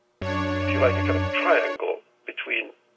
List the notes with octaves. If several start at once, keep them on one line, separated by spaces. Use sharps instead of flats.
F#2 D4 C#5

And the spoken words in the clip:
if you like, a kind of triangle between